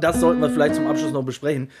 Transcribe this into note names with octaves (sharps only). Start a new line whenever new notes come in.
B3
D#4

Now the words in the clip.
Das sollten wir vielleicht zum Abschluss noch besprechen.